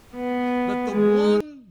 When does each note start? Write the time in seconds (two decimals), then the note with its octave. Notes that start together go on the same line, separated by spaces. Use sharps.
0.15 B3
0.91 G#3